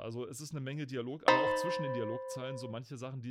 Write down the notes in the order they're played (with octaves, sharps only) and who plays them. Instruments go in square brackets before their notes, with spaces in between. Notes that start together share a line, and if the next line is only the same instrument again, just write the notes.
[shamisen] D#4 [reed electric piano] C5 B5 A6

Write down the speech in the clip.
Also es ist eine Menge Dialog, aber auch zwischen den Dialogzeilen, so manche Sachen, die